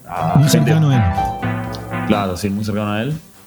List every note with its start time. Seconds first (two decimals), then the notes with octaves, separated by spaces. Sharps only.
0.20 A2 E5
0.29 F5
0.39 E5
0.45 E3 G3 C4
0.69 A2 G5
0.93 E3 G3 C4 G5
1.11 A5
1.18 B1 G5
1.43 A2 F3 B3
1.67 B1
1.91 A2 F3 B3